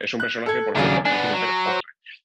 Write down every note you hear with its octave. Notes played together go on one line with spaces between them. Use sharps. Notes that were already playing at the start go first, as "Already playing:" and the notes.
F#6
A4 G#6
D#1 C#3 F#3 D4 G#4
B3 D4 G#5
F#3
C5 F#5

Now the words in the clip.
Es un personaje, por cierto, que no tiene un pelo de tonto.